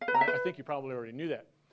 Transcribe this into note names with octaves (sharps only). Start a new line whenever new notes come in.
F5
B4
A#5
E5
B4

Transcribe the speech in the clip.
I, I, think you probably already knew that.